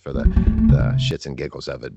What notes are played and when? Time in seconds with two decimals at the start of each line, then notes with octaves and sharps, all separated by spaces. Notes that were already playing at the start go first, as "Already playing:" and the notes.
0.14 A3
0.25 F#3
0.36 F#3
0.47 G#3
0.58 A3
0.69 C#3
0.80 C3